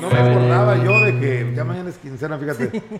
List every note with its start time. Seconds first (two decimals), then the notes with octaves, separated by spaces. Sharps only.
0.11 B2
0.89 D#7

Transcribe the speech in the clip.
no me acordaba yo de que ya mañana es quincena, fíjate.